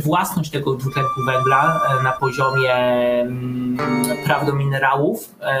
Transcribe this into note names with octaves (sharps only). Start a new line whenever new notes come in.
D6
F6
D3 A#3 G4 G#4 A#4 A#5 C#7